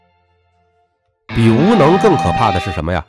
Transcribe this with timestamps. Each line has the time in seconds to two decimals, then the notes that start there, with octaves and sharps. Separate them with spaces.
1.30 A2 A3 B3
1.60 G3 A#3 D#5 G5
1.92 E2
2.38 G4